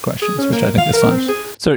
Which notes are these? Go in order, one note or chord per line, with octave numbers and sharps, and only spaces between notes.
G#4
C#4
A#3
F5
A#4
C4
G#4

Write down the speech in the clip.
questions, which I think is fun. So